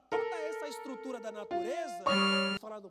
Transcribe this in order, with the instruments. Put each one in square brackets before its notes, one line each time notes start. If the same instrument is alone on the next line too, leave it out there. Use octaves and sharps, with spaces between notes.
[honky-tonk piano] A4 A#4
F4
[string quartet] G3 F6 [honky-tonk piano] C#5 C#6 D#6